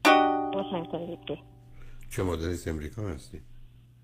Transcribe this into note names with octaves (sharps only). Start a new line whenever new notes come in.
D4 F#4 G4 D#5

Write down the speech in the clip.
واشنگتن دی چه از امریکا هستی؟